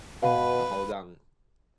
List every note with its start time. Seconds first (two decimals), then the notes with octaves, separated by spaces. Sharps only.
0.23 B2 B4 F5